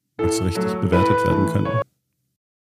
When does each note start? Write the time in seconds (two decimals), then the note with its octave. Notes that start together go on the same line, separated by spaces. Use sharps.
0.19 A2 A4
0.55 F#3 A3
0.92 A2 B4
1.29 E3 A3
1.65 C#5